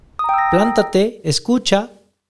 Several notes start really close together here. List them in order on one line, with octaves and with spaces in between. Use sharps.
D#6 A#5 G5 E6 A#6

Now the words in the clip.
plántate, escucha